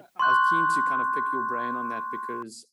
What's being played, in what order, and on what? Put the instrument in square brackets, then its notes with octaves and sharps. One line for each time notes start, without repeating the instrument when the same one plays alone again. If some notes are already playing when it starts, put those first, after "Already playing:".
[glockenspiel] C6 C#6 F#6 G6